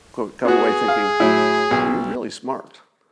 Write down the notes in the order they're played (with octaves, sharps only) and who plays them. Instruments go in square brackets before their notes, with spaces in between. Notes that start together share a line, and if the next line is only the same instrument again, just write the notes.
[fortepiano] B3 F#4 [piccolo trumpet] G#4
[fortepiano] F5
A2 F#3 E4
B1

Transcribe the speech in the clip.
come away thinking, well, you're really smart.